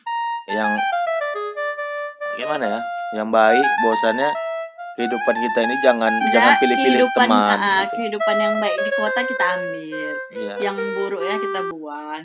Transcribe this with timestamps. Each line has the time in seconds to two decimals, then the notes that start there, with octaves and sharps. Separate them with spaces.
0.07 A#5
0.49 A5
0.64 G#5
0.78 G5
0.92 F5
1.07 E5
1.21 D5
1.35 G#4
1.56 D5
1.78 D5
2.21 D5
2.42 D#5
2.63 F5
3.49 F#5
3.63 G#5
3.78 A5
3.92 A#5
4.06 A5
4.21 A#5
4.35 E5
4.78 F5
4.99 F#5
5.12 G5
5.21 G#5
5.35 A5
5.49 A5
5.63 G#5
6.06 G#5
6.21 G5
6.35 G5
6.49 G5
7.78 F5
8.20 E5
8.55 E5
8.63 D#5
8.78 C#5
8.92 C#5
9.06 C5
9.39 C5
9.49 C#5
9.92 C5
10.34 B4
10.56 B4
10.78 A#4
11.20 G4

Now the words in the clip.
yang gimana ya yang baik bahwasannya kehidupan kita ini jangan jangan Misalnya pilih-pilih kehidupan teman ah, gitu. kehidupan yang baik di kota kita ambil Iya. yang buruknya kita buang